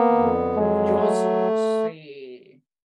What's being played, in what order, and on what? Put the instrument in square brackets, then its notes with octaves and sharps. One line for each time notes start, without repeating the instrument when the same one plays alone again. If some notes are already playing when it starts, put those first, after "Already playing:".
Already playing: [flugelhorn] A#3 [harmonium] B3
[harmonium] F2
[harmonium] F#3 [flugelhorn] G#3
[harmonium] A3